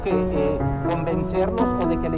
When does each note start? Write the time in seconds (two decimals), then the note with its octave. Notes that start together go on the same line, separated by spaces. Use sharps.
0.10 F#3
0.36 C#4
0.60 C#3
0.85 E4
1.10 F#3
1.35 F#3
1.60 B3
1.84 E4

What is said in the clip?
que, eh, convencerlos o de que le